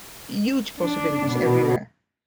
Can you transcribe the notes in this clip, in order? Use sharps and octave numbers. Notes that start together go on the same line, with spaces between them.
D4
B2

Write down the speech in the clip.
huge possibilities everywhere.